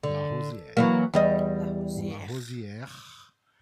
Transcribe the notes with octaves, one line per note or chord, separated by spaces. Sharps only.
D3
E3 F#3 A#3
E2 G3 D#5